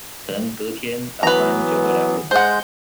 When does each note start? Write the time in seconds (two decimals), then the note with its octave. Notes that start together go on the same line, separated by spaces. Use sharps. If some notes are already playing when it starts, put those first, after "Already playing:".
1.23 E3 F#3 B3 B4 A#5
2.31 G#3 C5 F#5 G6